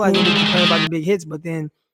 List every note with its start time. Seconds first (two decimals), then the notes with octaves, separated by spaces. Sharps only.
0.03 G3
0.15 F#3 G#3
0.25 F3
0.36 E3
0.46 D#3
0.57 D#3